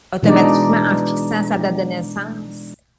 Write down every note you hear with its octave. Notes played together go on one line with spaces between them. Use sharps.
B2 E3 G#3 D4 D#4 D5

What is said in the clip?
Automatiquement, en fixant sa date de naissance,